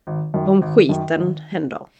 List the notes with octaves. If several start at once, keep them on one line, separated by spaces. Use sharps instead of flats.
G#1
F#2 D#3
G#1
F#2 D#3
G#1